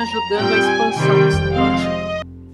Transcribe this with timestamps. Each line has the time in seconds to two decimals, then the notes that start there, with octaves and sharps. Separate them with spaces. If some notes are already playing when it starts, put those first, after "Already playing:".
Already playing: A#5
0.36 A#2 G3 C4 G5
0.66 G#5
0.94 C3 D#3 G3 C4 G5
1.54 F3 G#3 C4 F5
1.82 D#5